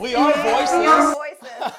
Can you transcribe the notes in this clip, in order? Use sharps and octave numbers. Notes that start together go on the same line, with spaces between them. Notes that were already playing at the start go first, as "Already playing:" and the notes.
D4
D5
G#5
F#5
F4
D#4
D4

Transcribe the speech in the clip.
We are voices. We are voices.